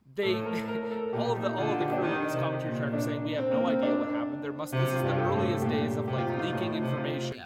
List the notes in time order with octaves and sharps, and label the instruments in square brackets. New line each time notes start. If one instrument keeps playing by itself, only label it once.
[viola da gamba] A2 [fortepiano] A4
[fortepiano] A#4
A#4
A4
[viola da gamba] A#2 [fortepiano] G4
[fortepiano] D#4
[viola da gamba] D3 [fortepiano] F4
[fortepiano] G4
D4
[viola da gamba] D#3 [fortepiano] D#4
[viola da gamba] C3
A#2
[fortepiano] D4
C4
A#3
C4
D4
[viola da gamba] C3 [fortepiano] G4
[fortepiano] F4
[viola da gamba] G2
[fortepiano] G4
A4
[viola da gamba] A2
[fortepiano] A4
[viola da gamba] A#2 [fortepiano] G4
[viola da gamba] C3 [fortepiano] G4
[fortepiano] F4
D#4
F4
[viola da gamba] A2 [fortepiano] F4
[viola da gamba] C3
[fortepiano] F4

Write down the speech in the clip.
they all of the all of the crew in this commentary track are saying we have no idea what happened. There must this is the earliest days of like leaking information Yeah.